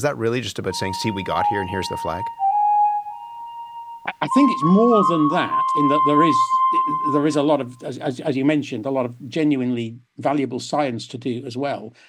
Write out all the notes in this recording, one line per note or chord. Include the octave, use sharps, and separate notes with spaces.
A#5
A#5
G#5
A#5
G5
G#5
A#5
A#5
C6
C#6
D#6
C6
C#6
A#5
C6